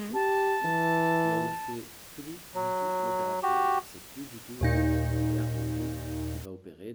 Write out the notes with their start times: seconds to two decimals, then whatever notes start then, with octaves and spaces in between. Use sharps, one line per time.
0.14 G4 A5
0.65 E3
2.55 F#3
3.43 F#4 G4
4.61 D#2 A#2 D#4